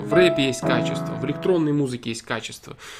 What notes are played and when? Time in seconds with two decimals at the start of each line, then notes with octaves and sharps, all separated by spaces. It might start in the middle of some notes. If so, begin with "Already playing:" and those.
Already playing: C#3 G#3 D#4
0.11 E5
0.62 E2 C#3 F#3 C#4 E4